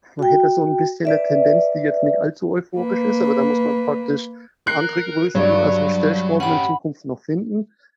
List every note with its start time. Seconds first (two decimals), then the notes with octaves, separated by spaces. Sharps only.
0.19 F#4 G5
1.05 B4 D5 E5
2.78 A#3 B4
4.67 A#4 F#6 C7
5.35 G2 F#3 C#5 D5
6.40 C#4 G4 F#5 B5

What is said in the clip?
Man hätte so ein bisschen eine Tendenz, die jetzt nicht allzu euphorisch ist, aber da muss man praktisch andere Größen, also Stellschrauben in Zukunft noch finden.